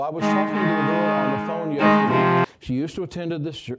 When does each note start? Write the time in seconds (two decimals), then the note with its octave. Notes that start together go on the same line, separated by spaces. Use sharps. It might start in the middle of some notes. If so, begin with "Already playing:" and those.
0.20 D#3 G#3
0.52 D#3 G#3
1.79 D#3 G#3
2.10 C3 F3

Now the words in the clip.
I was talking to a girl on the phone yesterday. She used to attend this.